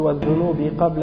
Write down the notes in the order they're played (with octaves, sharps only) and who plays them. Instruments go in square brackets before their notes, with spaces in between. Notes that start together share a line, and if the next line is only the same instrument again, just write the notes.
[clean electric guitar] C#2 A2 E3